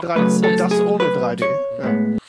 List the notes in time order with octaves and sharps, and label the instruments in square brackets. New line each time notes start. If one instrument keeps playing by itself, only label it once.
[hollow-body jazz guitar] C#3 F#3 A3 B4
A4
G#4
B4
C#5
A2 G#3 B3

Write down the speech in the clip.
Blockbuster Und das ohne ungewohnt. 3D. Mhm. Ja.